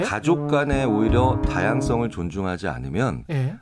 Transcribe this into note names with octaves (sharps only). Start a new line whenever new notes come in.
D3
C#3 C4 D#4
A1 F#2
D4
D2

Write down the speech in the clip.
가족 간에 오히려 다양성을 존중하지 않으면 네.